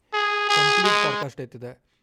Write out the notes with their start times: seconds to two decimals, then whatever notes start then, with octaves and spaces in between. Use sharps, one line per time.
0.14 G#4
0.49 G#4
0.84 G#3